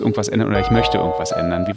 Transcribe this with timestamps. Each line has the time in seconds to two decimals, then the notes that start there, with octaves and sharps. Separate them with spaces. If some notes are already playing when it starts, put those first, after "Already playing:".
0.01 G#4
0.54 A1 A#4 F#5 D#6 C7
0.74 A#4 C#5 D#5 F#5 A5
1.30 D#5 E5 E6